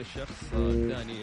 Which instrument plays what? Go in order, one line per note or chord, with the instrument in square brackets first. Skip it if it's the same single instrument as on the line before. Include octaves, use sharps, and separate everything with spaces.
[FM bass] C2 [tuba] A#2